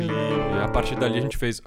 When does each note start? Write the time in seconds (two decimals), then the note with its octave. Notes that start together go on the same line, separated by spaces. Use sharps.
0.09 A2 D4
0.19 C5
0.30 A3 C4 D5
0.41 C5
0.52 A2 A#4
0.74 A3 C4
0.96 A2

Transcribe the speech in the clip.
clipe. A partir dali a gente fez.